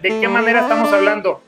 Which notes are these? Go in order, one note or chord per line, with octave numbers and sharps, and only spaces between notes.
A3
G3
A3
B3
D4
D4